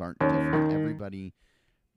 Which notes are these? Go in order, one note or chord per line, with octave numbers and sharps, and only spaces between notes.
D#2 C#4
D#3